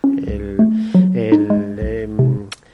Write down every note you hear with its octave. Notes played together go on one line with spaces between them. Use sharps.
C#4
C2
A3
F#3
D#4
G#3
B1
C3